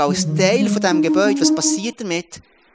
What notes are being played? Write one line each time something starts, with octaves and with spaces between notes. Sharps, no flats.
F#3
D#3
F#3
G#3
D#4
D#4
C#4
D#4
D#4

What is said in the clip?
als Teil von diesem Gebäude, was passiert damit?